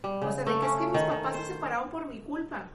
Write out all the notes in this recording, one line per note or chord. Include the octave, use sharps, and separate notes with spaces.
G3
C#3
A3
C#4
D#3
D#3
C5